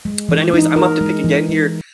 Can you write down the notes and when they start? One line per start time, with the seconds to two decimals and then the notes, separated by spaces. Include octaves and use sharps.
0.05 G#3
0.29 E3
0.53 D#4
0.76 A#4
1.01 G#3
1.24 E3
1.49 G#3